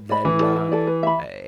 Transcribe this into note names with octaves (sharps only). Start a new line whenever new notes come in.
D5 B5
E3 E4
A4 D5
E4
A4 D5
B4
E5 B5